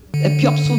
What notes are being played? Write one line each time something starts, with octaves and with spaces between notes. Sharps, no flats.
D3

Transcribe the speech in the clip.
a pior pessoa